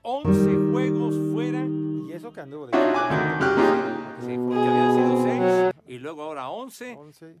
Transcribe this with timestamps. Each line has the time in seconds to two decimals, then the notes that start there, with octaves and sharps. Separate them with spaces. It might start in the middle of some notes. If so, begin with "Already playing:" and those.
0.24 D#3 G3
2.73 D4 D#4 F4 F#4 C#5 E5
2.94 G#5 D6 F#6
3.10 D2 D#3
3.39 F#2 C#3 G4 F6 F#6
3.57 A#3 C#4 D#4 F4 G4 G#4
4.19 B2
4.53 G#4
4.98 C4
5.37 F#3